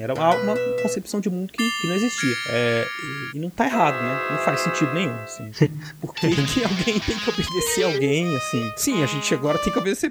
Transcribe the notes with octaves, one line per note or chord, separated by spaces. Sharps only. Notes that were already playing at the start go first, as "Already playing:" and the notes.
B2
B4
E5
E5
D6 A6 C7 F7 G7
F6 G#6 A#6 C#7 D7
G#2 E3 F#4 G#4 C5 E5
A5
G#3
G#3
B2
C3
G2
G#3
G#4
C6
D#4
G3
D#5
G#3
D5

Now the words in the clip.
era uma, concepção de mundo que, que não existia. É, e, e, não tá errado, né? Não faz sentido nenhum, assim. Porque que alguém tem que obedecer alguém, assim. Sim, a gente agora tem que obedecer